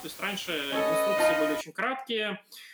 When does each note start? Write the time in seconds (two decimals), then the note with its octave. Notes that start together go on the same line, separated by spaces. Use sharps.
0.72 C#4 A4 B4 D#5
1.17 D#4 F4 A5